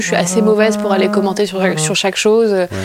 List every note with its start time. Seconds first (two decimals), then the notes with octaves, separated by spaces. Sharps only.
0.03 F3
0.28 F#3
0.54 G#3
1.56 F#3
1.74 D#3